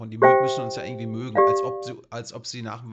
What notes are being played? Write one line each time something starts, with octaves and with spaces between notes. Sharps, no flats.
G4 C5 E5 G5
G4 D5 F5